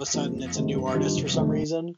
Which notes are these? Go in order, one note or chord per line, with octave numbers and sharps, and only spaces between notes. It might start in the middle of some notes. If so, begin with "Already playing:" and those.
C3 F3 A#3
F2
C3 D#3 A3 C4
G2
D#3 G3 D4 F4
F1
F2 D#3 A3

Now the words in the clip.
a sudden it's a new artist for some reason.